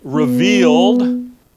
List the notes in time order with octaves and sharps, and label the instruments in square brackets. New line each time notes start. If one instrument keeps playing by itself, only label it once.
[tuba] B3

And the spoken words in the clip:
revealed.